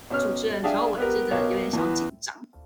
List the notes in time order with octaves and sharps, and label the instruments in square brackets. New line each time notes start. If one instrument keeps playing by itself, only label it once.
[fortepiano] B1 C#4 F6
D4 G#4 E5 F5 G5
B3 G4 A#4
B1 A#4 C#5 F5
E2 E3 B3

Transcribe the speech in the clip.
主持人的时候，我也是真的有点小紧张。